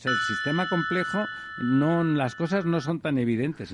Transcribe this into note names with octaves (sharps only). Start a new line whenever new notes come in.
E6 F#6 A6 F#7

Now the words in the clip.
El sistema complejo, no, las cosas no son tan evidentes.